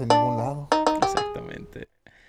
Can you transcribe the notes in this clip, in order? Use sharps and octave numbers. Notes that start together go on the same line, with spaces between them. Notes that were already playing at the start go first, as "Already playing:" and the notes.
D4
D#4
D#4
G4
G#4